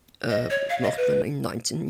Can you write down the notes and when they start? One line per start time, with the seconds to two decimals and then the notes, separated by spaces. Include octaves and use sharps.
0.30 D#5
0.50 C#5
0.70 F5
0.84 D#5
0.97 B4